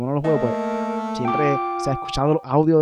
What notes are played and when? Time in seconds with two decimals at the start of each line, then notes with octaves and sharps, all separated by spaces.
0.25 A3 A#3 D#5
1.25 F4 G5 D6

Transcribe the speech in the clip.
menos los juegos, pues siempre se ha escuchado los audios